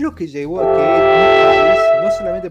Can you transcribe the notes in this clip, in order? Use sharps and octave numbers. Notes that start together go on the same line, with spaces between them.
F2 G4 A4 E5